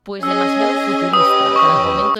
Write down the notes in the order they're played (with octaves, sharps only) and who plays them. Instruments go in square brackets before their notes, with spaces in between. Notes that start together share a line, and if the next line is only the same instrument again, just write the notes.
[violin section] C#4 G#4 D#5 G#5 [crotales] E6
[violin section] C#4 G4 B4 D#5 [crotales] D#6
[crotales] C#6
D#6